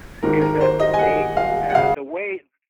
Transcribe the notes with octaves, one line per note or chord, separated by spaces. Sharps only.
G#1 G#2 D#3 A#4
A#4
C5
D#5
G#5
F#5
F5
F#5
C#3 F5